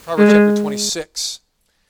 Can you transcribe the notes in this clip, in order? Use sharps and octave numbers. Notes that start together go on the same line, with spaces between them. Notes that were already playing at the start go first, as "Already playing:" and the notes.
G#3